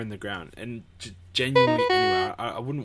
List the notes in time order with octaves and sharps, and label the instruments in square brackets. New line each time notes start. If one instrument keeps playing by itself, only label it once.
[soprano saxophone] B4
D#4
B4
F#4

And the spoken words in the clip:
in the ground and genuinely anywhere. I, I wouldn't